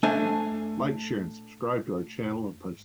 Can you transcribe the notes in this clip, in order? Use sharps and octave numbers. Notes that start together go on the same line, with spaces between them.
A3 D4 C5 F5 G#5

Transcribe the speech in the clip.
screen. Like, share, and subscribe to our channel and punch